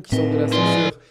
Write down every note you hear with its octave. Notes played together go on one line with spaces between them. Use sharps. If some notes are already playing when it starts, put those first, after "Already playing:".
A2 C4 D#4 A#4 B4
F3 G#3 E4 B4 D5 C6